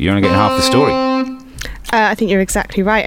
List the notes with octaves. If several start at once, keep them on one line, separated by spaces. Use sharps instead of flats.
C4 C5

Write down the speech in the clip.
You're only getting half the story. Uh, I think you're exactly right.